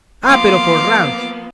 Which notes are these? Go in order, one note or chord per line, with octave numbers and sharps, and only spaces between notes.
F3 A#3 B3 F5 C6 D6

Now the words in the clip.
Ah, pero por rounds.